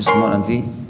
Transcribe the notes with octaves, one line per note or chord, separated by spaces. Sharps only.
C#4 A#4 C6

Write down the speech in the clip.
semua nanti